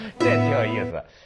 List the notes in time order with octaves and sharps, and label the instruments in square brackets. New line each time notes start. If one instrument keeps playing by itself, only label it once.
[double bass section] A2 [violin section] B3 [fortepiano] E4 [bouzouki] E5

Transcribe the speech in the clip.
这挺有意思。